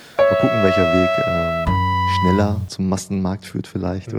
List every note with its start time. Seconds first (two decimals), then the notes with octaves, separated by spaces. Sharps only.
0.19 C#5 E5
1.67 F#2 B5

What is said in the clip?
mal gucken, welcher Weg ähm, schneller zum Massenmarkt führt vielleicht mhm.